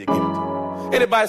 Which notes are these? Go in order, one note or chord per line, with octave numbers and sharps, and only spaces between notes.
F#2 E3 G#3 C#4 B5 D6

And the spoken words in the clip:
you give it to them. Anybody